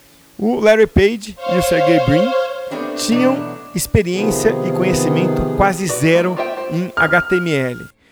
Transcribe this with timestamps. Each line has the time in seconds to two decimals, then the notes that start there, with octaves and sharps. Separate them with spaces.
1.35 C5 C#5 F5
2.71 A3 B3 C4 D4 G4
3.11 B2 E3 F#3 A3 B3 D4
4.13 C3 D#3 F3 B3 G#4
5.89 F#4 B4 D5
6.13 G#3 A#3 E4
6.37 F4 G4 C5 E5 G5
6.57 C5
6.97 F6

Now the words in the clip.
O Larry Page e o Sergey Brin tinham experiência e conhecimento quase zero em HTML.